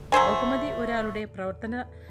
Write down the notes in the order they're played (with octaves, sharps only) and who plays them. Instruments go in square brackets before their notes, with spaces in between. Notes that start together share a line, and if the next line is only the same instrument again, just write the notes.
[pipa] F#3 A3 C5 G#5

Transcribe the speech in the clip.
ബഹുമതി ഒരാളുടെ പ്രവർത്തന